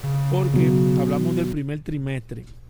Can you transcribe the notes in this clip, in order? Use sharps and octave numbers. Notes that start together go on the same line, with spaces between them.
C#3
B2 F#3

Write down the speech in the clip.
porque hablamos del primer trimestre.